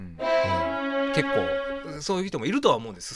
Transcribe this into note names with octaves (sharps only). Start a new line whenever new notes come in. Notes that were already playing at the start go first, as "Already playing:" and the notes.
C4 E4
C#4